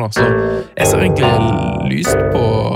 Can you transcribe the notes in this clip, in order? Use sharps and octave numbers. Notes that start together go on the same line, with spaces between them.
A1 A3 A#3
G1 D#2 G#5
D2 G2 C3 A#5
G1 C2 B3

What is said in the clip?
da, så jeg ser egentlig lyst på,